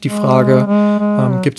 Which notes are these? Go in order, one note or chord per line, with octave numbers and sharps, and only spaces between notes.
G#3
G#3
G#3
F#3